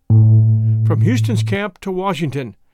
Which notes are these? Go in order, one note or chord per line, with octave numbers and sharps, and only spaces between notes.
A2